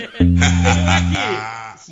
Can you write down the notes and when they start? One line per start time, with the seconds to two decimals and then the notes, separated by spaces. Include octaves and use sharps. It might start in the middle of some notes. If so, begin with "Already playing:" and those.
0.20 F2